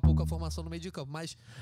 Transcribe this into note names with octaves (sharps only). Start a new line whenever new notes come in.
D#2